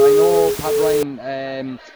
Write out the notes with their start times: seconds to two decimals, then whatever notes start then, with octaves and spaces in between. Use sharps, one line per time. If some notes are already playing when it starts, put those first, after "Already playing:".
Already playing: G#4
0.64 A4